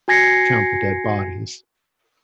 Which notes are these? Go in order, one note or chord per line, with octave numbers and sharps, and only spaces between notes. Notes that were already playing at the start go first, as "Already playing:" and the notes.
F#4 G#5 G#6 A#6 C7 C#7